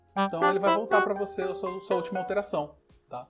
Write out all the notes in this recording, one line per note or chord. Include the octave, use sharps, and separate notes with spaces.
G3 G5
D4 G4
E4 C5
F#4 G4
G5
G4
C6
B4
F#5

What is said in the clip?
Então ele vai voltar pra você a sua, sua última alteração,